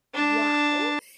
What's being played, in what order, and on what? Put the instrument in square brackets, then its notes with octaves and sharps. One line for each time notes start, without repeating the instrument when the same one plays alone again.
[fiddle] D4